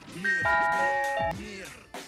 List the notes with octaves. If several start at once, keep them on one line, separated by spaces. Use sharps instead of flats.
G6 A#6
E5 G#5 B5 F6 A#6
C#5 G#5 A#6
E5 G#5